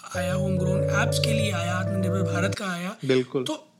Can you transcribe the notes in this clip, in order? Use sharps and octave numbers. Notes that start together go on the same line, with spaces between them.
F#2 C#5
D3
F#2
D3 B4
C#5
F#2 D5
D3
F#2 D5
D3 C#5
G#2 D5
E3
G#2 E5
E3 D5
G#2 B4
E3
D4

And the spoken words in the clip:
आया होम ग्रोन एप्स के लिए आया आत्मनिर्भर भारत का आया बिल्कुल। तो